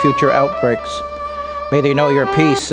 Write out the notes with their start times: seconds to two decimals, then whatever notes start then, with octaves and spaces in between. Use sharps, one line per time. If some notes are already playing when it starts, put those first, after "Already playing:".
Already playing: C#5
0.26 D5
0.55 E5
0.82 D5
1.97 B4
2.25 G4